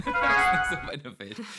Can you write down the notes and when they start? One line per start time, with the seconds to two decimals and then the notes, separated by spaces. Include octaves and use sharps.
0.06 B4
0.14 F5
0.21 C#4
0.29 G#4
0.36 F#5